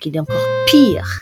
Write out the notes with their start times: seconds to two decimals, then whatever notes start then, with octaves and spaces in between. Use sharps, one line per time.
0.28 A#2 G#3 C5
0.91 F#2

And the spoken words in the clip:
il est encore pire.